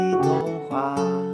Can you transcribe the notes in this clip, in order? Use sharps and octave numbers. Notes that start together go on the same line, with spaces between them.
F#4
C#3 G4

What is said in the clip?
童话